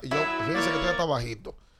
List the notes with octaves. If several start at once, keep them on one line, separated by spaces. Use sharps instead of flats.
F#3 E4 E5
A#3 C#5 D5